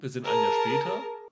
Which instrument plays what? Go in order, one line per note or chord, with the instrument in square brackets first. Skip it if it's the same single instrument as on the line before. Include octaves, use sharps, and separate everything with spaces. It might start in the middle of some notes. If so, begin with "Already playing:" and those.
[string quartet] G#4 A#4 A5